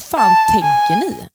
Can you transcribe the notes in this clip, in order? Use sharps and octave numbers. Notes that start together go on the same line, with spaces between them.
A5
G#5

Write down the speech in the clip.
fan tänker ni?